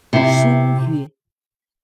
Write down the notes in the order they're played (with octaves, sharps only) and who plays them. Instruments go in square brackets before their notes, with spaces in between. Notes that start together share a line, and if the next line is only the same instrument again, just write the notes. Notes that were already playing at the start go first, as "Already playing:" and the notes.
[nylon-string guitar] C3 E4